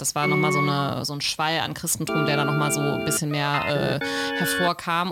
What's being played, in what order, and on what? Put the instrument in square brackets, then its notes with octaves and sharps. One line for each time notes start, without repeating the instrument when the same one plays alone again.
[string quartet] F#3 [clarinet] F#4 [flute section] C#6 [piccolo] C#7
[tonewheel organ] A3 E4 G4 D6 F6
D#5
A5 A#5 C6 D#6 E6
D3 F3 G#4 A6
C#4 A#4 G#5 C#6 F#6 A6